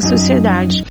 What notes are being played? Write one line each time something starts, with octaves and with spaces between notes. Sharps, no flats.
F#2 D#4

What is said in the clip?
sociedade.